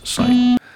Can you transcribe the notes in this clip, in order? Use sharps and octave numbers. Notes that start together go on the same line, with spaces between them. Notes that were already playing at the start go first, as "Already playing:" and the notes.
B3